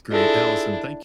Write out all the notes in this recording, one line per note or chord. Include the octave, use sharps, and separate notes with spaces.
D4 E4 F4 G#4 A4